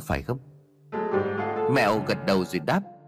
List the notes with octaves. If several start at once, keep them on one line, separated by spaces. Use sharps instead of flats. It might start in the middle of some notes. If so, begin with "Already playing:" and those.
F#3 G#3 A3
G#2 G3 G#3 G4
G#3 A3 F4 G#4 F5 F#5
A4
C#2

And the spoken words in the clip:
phải không? Mẹo gật đầu rồi đáp